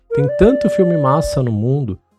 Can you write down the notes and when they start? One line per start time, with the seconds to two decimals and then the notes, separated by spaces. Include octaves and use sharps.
0.10 A#4
0.19 B4
0.28 D5